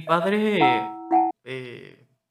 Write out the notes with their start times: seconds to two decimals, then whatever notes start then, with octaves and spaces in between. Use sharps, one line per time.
0.07 D#5
0.60 E4 F#5 A#5 E6
1.11 E4 F#5 G#5 A5